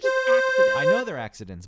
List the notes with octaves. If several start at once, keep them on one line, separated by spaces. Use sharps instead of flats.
C5